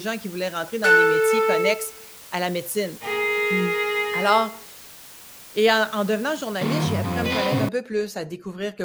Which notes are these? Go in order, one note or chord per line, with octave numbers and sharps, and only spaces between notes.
A4 F#6
G#4 A#4
A#2 D#3
D2 G2
F2
C4 B4
A2 C#3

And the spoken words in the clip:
gens qui voulaient rentrer dans des métiers connexes à la médecine. Mm. Alors, et en, devenant journaliste, j'ai appris à me connaître un peu plus, à découvrir que